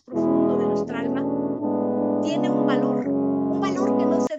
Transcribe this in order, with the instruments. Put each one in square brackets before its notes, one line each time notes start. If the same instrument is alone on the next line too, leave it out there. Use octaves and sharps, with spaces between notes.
[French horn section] E2 B2 G#3 E4
C#4
E2 B2 A3 C#4
D4
A2 G#3 B3 D4
D4
C#3 G#3 B3
F#2 C#3 G#3 C#4
A2 G#3 B3